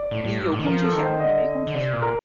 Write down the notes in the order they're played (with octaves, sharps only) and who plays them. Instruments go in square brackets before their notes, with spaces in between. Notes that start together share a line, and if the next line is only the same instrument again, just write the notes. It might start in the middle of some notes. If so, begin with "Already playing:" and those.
Already playing: [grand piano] D5
[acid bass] A2
A2
G2
A2
D#3
[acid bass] F3 [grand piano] A#4
[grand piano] A4
[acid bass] D#3
[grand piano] C5
[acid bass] D3 [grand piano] D#5
[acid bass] D3
[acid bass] C3 [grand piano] D5
[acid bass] A#2
[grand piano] A#4